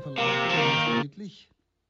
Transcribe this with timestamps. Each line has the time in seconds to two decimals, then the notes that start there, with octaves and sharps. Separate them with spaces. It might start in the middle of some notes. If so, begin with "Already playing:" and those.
Already playing: C5
0.17 C3 A#3
0.49 F3
0.56 D#3 A#3
0.86 A#2